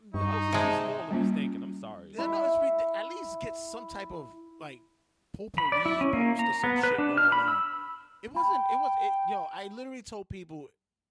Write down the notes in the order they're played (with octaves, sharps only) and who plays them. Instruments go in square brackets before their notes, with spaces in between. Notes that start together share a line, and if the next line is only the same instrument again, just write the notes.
[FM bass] G2 [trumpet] D#4 [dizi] C#6
[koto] C3 G#3 [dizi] A5
[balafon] G3 A#3 C#4 F4
[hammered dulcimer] E4 C#6
[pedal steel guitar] B5
D5
E4
C#4
A#3
A#5
B3
B4
D4
F6
B5
E6
[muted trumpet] G5 [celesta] B5